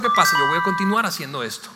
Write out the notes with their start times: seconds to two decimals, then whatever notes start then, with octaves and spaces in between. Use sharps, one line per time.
0.04 D6
0.15 B6
0.25 G6
0.35 B5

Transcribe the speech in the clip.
que pase, yo voy a continuar haciendo esto.